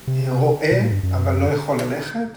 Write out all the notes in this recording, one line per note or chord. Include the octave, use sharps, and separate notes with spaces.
C3
B2
A2
G2
F#2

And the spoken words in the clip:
רואה אבל לא יכול ללכת,